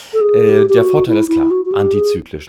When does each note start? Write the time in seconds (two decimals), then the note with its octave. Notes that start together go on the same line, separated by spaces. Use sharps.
0.13 A4
0.21 G#4
0.49 G4
0.69 G4
0.78 F#4
1.07 E4
1.28 E4
1.51 F#4
1.65 F#4
1.72 G4
1.94 G#4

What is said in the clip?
Äh, der Vorteil ist klar. Antizyklisch.